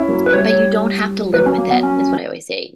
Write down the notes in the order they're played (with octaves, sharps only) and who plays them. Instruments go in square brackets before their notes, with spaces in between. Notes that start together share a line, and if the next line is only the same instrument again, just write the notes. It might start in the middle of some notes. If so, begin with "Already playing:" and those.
Already playing: [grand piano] C#4 E4
F#3 A#3
[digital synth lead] B4
[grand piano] G3 [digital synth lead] C#5
[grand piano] F#3 A#3 [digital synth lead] B4
[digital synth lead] C#4
A#3
B3
C#4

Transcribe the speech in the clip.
but you don't have to live with it is what i always say.